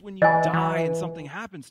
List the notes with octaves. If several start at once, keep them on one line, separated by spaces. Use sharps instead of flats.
E3 D#5 G#5
E3